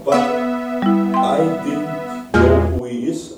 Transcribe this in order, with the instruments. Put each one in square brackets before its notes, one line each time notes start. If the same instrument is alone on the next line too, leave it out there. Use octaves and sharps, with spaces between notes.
[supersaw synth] B3 E5 [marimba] F#5
[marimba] G3 E4
G5 C6
[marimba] E2 F4 F6 [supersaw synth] A#2 G#3